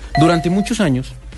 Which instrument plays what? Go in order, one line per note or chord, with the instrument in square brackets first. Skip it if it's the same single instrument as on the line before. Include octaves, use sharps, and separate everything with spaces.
[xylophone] F5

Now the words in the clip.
Durante muchos años,